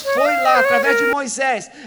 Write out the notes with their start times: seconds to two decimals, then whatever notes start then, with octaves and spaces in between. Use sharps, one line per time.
0.05 C#5
0.18 D#5
0.26 F5
0.45 D#5
0.55 C5
0.65 C#5
0.85 A#4